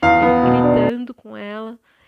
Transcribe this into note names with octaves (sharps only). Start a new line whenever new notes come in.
E2 F5
B3
B2
D4